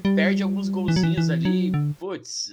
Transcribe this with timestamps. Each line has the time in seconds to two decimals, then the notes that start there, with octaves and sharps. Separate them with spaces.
0.05 G3
0.88 E3
0.96 F#3
1.03 E3
1.18 E3
1.45 F#3
1.74 D3